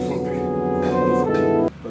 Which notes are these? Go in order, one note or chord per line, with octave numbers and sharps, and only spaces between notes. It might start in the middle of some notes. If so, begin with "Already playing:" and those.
Already playing: F2 D3 F#3 B3
G#4
C5
G2 D#3 G#3 B3 E4 A4